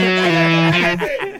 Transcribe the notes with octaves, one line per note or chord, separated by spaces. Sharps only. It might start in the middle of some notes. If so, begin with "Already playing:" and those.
Already playing: F#3
F3
E3
F3